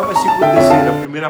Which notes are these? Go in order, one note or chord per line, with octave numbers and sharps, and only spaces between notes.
C#6
A#5
A5
D3 E5 G5
F2 C#5 E5
D3 F5 A5